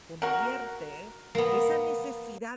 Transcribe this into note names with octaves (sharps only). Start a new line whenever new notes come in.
F#4 A#4
A#3 B3